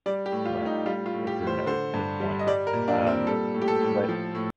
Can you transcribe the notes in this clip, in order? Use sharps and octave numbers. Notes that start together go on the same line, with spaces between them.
G3 D5
G4
A2
F4
A2
D#4
G3 F4
F4
A2
G4
A2
C5
D3 C5
G2
G3
D#5
G3 D5
A#4
A#2
D4
A#2
C4
G3 A4
A2
G4
A4
A2
F3
A2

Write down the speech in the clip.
but who knows at this point. Um, but